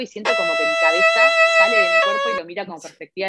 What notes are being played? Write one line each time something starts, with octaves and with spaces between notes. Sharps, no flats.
E5
C#5